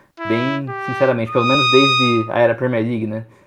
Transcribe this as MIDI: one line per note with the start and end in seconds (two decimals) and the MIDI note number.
0.20 0.57 64
0.69 1.14 67
1.29 2.33 87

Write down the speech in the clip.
Bem sinceramente, pelo menos desde a era Premier League, né?